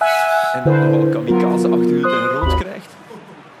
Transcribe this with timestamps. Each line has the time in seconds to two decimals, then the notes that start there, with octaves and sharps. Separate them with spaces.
0.01 E5 F#5 G#5 E6 F#6
0.65 D3 E4 B4 C5
1.28 F#3 B3 F4 A#4
2.03 C5 C6 D#6 F#6
2.41 G#1 D#2 B5